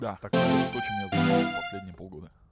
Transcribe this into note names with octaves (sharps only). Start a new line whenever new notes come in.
C3 F3 A3 C4 G5
G5
G2 E3 B3 F5